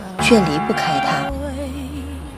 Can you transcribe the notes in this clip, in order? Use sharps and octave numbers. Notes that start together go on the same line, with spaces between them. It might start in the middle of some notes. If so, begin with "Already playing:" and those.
D2
F5 G5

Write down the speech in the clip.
却离不开他。